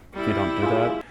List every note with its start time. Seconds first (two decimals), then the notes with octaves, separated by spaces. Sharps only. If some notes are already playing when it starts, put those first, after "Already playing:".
0.13 G3 E4
0.63 F4 G#4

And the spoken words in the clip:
if you don't do that.